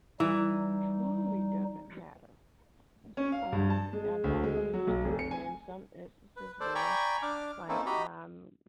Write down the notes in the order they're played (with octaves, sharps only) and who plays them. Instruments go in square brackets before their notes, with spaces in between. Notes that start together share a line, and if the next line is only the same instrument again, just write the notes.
[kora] E3 [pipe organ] G3 D#4
[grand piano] C#4
F5
G2
A5
G#3
D2
G#3
F#3
B1
F1
C#7
G#5
[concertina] B4
A4 C5 D5
D5 G5 G#5 A#5 B5 C#6
D4 D6 F6
A#3 C4 C#4 D#4 E4 A4
F#4 G4 D#5 A#5 B5